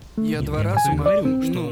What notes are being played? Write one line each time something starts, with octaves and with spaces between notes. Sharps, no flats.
A3
C#2
G#2
G#5
D#2
D5
C4